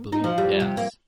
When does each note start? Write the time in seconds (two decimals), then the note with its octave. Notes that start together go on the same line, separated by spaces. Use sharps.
0.12 D#4
0.24 F3
0.38 G3
0.60 C3
0.77 A#3